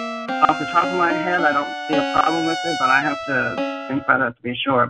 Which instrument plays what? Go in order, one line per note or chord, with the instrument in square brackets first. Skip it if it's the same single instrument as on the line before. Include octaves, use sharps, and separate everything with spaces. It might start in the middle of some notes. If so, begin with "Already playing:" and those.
Already playing: [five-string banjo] A#3 [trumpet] E5
[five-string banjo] C4 [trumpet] F5
[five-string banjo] C#4
D#4
[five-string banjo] D4 [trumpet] F#5
[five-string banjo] C#4
[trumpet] E5
[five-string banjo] C#4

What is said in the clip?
off the top of my head, I don't see a problem with it, but I have to think about it to be sure.